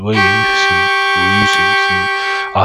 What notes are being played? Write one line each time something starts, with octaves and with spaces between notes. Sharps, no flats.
G4 C#6